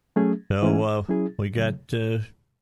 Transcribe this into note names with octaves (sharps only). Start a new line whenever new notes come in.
F#3 A3 C#4 G#4
E3 A3 C#4
F#3 C#4 E4 G#4
E2 C#3 F#3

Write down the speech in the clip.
So uh, we got uh,